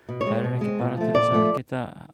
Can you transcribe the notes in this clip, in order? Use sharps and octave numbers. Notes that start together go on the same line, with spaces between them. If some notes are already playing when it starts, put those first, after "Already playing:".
B2
C#5
G#3 C4
B2
G#3 C4
A#2
F3 A3
A#2 D5
F3 A3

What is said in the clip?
Það er ekki bara til þess að geta